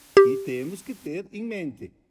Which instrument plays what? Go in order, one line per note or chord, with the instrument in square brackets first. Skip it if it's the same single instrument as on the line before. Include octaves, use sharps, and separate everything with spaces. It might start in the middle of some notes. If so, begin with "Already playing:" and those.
[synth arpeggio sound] G4